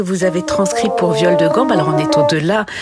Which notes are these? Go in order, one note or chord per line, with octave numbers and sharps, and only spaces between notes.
D#4
D4
A#3
C4
A#3
A3
D4
D#4
F#4
D#4
D4